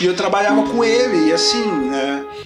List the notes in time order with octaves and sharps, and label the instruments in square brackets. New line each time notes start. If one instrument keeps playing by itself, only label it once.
[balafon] C#4 [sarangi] G#4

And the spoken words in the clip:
E eu trabalhava com ele, e assim, né?